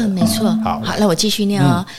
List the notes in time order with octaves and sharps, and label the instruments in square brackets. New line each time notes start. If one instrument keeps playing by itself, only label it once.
[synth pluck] A3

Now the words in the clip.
嗯，没错。好，好，那我继续念哦。